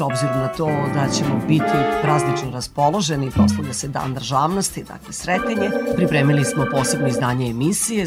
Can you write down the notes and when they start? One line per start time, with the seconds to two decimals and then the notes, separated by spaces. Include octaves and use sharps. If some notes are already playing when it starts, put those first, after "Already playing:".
0.10 F#4 C#5 E5
0.67 A2 C3 F3 G3 D4 G4
1.60 G#3 D4 F4 G#4 A4 D5 F5
2.06 D3 F4 G4 G#4 D5
3.36 F#2 G#3
5.34 A#3 B3 C#4 D5 G5